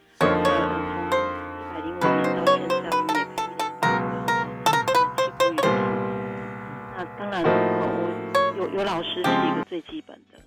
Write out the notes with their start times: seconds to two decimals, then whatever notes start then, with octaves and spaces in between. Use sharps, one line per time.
0.21 F2 D3 F3 A#3 D#4 C#5
0.45 C#5
1.12 C5
2.01 C#3 F#3 B3 D#4 F#4 B4
2.24 C5
2.47 C#5
2.70 C5
2.92 B4
3.09 A4
3.15 A#4
3.38 A4
3.59 A4
3.82 C#2 B2 F#3 A#4
4.28 A#4
4.66 A4
4.73 A#4
4.88 C5
4.95 B4
5.18 C5
5.40 C5
5.58 C#5
5.63 C2 A#2 G3 B3 C5
7.44 A2 F3 A#3 D#4 F#4
8.35 C#5
9.24 C#3 F3 G#3 C4 G4